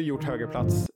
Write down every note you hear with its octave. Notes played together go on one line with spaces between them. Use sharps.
D#3
G1 A2 F3